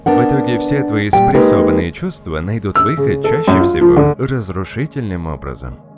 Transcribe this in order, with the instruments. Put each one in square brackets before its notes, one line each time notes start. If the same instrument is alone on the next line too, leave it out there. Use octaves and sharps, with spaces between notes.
[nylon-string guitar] B3 D4 A#4 F#5
A#2 G3 G5
G#3 A#3 D#4 G4 A#4 B4
[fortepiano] E6
C#3
A4
F#2
F4
F3
D3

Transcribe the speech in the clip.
В итоге все твои спрессованные чувства найдут выход чаще всего разрушительным образом.